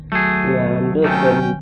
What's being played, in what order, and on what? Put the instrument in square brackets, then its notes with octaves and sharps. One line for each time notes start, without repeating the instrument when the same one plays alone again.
[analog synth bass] F#3 [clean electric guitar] A3 G#4
[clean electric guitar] C3 D#3 A3 [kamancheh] C#4 G5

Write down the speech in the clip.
งานหรือเป็น